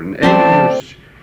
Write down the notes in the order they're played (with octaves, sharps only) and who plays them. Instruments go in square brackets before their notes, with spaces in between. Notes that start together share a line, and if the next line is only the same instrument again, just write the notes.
[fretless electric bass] F3 C#4 [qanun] A3 C4 C5 [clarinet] D5 [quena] A5